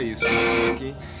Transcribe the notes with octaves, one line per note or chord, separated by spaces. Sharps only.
C4 F4 A#4 D5